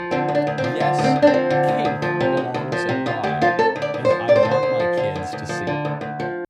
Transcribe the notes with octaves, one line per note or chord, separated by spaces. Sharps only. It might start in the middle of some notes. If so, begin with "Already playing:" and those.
Already playing: F3
D3 C4
D2
D4
D2
C4
F3
D3 F4
D2
C4
D2
D4
C4
F3
D3
D2
D2
F3
C3
D2
D2
F3
C3
D2 F4
D2 G4
F3 F4
C3 A4
D2
D5
D2
C5
F3
C3 D5
C5
D2 A4
C5
D2
F3
D3
D2
D2
F3
D3
D2
D2
F3